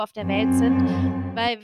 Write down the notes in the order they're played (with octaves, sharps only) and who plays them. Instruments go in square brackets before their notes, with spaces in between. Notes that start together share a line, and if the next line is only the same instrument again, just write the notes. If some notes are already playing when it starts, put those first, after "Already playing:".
[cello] F#2 C4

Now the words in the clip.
auf der Welt sind, weil